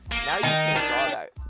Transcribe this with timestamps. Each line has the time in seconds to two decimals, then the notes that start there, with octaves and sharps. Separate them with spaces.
0.12 A#3
0.43 D#3 D#4
0.76 D#3 D4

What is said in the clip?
now you can't draw that